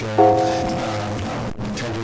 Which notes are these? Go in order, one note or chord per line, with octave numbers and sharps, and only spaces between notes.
E4 G4 G#4 C5 F5 F#5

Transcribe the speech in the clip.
um, Kendra